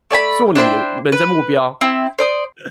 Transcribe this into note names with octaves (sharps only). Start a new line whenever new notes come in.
A3 D5 G#5 B5
D4 E4 C5 G5
B4
C4 E4
C5 D5 D#6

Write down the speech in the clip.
做你的人生目标，